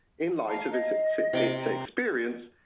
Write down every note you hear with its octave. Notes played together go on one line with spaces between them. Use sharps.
F5 A5 A#5
D#5
C3 G5 D6
A#5